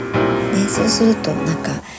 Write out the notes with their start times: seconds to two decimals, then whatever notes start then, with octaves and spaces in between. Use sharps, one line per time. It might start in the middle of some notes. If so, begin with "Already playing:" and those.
Already playing: B1 A#2 G3 C4 E4
0.14 B1 A#2 G3 C4 E4
0.74 E2 B2 G#3 C#4
1.36 E2 B2 G#3 C#4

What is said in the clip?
ね、そうするとなんか